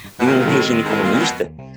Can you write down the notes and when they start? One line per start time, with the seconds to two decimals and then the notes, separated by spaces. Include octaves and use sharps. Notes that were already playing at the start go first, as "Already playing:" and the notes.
0.20 B2
0.25 A#2 D#3 G#3 C4
0.38 A#2
0.46 A2
0.84 G#2
0.87 A2
1.03 A#2
1.13 A#2
1.19 B2